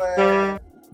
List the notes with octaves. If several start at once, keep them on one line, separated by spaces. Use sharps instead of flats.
G3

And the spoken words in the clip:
é